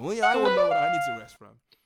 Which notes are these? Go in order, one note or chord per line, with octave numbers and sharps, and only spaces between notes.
F#5
C4
B4
D5
F5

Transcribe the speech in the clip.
Only I will know what I need to rest from.